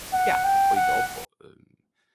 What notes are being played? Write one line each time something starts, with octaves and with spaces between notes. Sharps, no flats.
F#5
G5
F#5